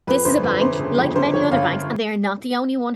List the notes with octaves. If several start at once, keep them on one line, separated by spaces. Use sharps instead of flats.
F2 B4
G1 C5
F2 B4
G1 C5
C#3
F2
G1 C5
F2 C#5
G1 F5
G1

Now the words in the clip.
this is a bank, like many other banks, and they are not the only one